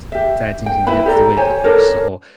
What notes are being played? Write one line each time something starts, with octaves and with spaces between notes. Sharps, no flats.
G4 E5
G5
E4 B4 E5 B5
G4 A4 D5 A#5
G4 C5 C#5 G#5
D4 A4 A#4 C#5